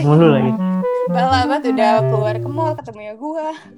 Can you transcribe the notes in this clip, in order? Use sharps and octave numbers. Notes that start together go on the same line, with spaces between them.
A3
F#3
B4
F3
F#2
D4
C4
A#3
C3
A#2
A#2